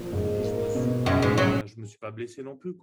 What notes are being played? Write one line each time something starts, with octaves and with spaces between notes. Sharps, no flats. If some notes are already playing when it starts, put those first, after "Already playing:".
Already playing: A#2 F3
G#2
A#3
B2
F#2 C#3
G#2
F#3 C#4